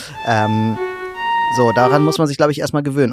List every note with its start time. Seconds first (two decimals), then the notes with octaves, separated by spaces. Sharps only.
0.16 A5
0.74 F#4
1.15 A#5
1.79 G4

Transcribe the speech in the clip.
Ähm, so, daran muss man sich, glaube ich, erstmal gewöhnen.